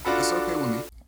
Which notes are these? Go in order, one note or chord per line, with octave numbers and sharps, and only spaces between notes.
D4 F4 F#4 A4 B5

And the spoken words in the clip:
That's okay with me.